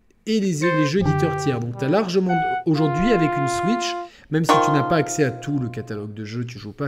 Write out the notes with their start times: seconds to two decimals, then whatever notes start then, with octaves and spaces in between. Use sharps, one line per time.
0.62 C5 A6 C#7
1.01 F#2 D3 G4
1.74 G3
2.29 F#5
2.77 F4
4.49 D#3 F3 F4 C#6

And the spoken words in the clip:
et les, les jeux éditeurs tiers. Donc, tu as largement. Aujourd'hui, avec une Switch, même si tu n'as pas accès à tout le catalogue de jeux, tu joues pas